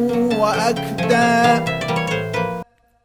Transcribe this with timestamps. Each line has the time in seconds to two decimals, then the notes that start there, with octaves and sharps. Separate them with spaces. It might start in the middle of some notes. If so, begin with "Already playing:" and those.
Already playing: C#3
0.09 F#3 A#3
0.30 C#3 A5
0.53 F3 A3 G5
0.76 C#3 G5
0.98 F3 A3 G#5
1.10 F#5
1.21 C3 F5
1.43 E3 G3 A#3 F5
1.66 C3 E5
1.81 D5
1.88 E3 G3 A#3
1.96 C#5
2.07 A2 C5 C#5
2.33 F3 A#3 B4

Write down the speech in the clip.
وأكدى؟